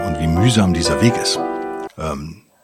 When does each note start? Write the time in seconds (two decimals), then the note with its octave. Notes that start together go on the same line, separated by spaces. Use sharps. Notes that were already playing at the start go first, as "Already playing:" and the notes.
Already playing: F4 A4 D5 F5
0.36 B3 F4 C5
0.85 B4 D5
1.10 G4
1.35 G3 B3 E4 B4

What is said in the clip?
und wie mühsam dieser Weg ist. Ähm,